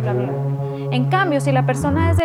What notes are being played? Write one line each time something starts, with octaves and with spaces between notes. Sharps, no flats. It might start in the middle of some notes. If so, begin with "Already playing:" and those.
Already playing: B2
C#3
C#3
E2
F#2